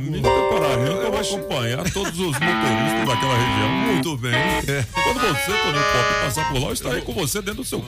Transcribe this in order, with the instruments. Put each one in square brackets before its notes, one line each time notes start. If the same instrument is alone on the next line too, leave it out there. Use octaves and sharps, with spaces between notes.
[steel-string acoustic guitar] G4 C5 D5 F5 A#5
[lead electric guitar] A2
C3 B5
D#4 A4
[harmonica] C#5 A#5
D3 D4 D#6
C#4
F#4 A4
G#3 D5
C4 A#5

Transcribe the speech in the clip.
mim, para mim, Eu- que eu, eu vou achei- acompanhar todos os motoristas daquela região. Muito bem. é. Quando você, Toninho Pop, passar por lá, eu estarei com você dentro do seu Eu